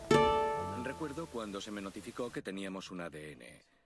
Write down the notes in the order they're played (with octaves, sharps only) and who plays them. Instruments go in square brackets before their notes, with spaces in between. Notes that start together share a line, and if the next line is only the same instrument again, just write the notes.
[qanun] A4 D5